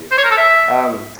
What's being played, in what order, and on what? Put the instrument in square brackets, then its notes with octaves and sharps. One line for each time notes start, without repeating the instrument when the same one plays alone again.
[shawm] C5
C#5
A#4
A4
E5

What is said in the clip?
you. Um,